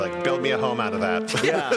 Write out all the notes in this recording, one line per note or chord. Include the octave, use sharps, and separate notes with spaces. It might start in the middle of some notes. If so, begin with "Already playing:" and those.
Already playing: F3
A3